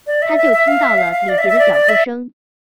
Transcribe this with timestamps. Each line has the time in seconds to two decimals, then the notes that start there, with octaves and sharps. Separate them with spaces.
0.07 D5
0.22 E5
0.37 E5
0.53 E5
0.68 F5
0.83 E5
0.98 F5
1.13 F5
1.29 D5
1.38 E5
1.49 E5
1.59 D5
1.74 D5
1.89 E5